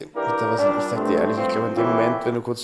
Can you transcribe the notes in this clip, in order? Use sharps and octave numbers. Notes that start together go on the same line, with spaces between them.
E3 A#3 D4 G4 A#4
A#2 G3 D4
G2 D3 A3 C4
G2 F3 C4
A2 E3 A#3 E4 G4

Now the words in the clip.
Mit der Vaseline, ich sag dir ehrlich, ich glaube in dem Moment, wenn du kurz